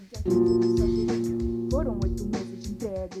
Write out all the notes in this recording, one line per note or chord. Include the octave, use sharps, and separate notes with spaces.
A#2 F3 F#3